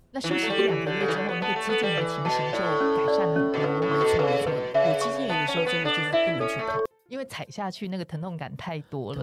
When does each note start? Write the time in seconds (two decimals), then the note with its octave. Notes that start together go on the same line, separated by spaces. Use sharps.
0.24 E3
0.31 F#3 E4
0.43 A3
0.50 G3
0.59 G4
0.68 E3
0.86 D3 C#5
1.00 C#3
1.08 E3
1.14 D3 C#5
1.28 B3
1.42 B3 A5
1.56 A3
1.69 B3 B4
1.83 G3
1.97 E3 B4
2.25 B2 A5
2.53 A2 D5
2.81 C#4
3.08 D5
3.36 C#4
3.54 B2
3.64 A2 B4
3.82 A2
3.91 C#6
4.01 B2
4.19 C#3 B4
4.47 B2 B4
4.74 C#3 E5
5.01 C#6
5.29 B3 A5
5.48 C#4
5.57 B4
5.66 B3
5.85 D4 A4
6.13 E4 E5
6.40 C#4 A4
6.59 A3
6.68 C#5